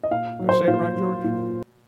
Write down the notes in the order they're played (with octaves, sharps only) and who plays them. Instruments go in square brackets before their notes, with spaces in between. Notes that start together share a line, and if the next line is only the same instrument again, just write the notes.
[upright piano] D#5
A#2 F5
F#3
C5
A#2 F4
F#3
A#2